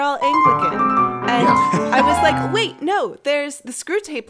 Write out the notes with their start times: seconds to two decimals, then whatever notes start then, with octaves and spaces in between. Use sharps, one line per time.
0.21 B5
0.33 C6
0.44 D3 D6
0.62 E6
0.71 G#3 C4
0.79 D6
0.90 E6
0.97 B2 D6
1.22 G#3 C4
1.43 B5
1.48 D3 C6
1.74 A3 D4
2.00 E2 B5
2.09 F5
2.17 G#5
2.26 C3